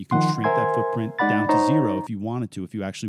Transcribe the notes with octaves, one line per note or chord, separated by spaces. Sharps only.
D#3 F3 F#5 C6
A#4 C5 E5 G#5 C6 G#6
G#3 D#4 D5 F#5 B5 A6
D#4 C5 C#5 A#5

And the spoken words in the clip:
You can shrink that footprint down to zero if you wanted to, if you actually